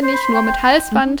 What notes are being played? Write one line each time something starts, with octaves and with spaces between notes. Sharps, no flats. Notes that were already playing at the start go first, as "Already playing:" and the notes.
C5
B5
C6
G5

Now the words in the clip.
nicht, nur mit Halsband.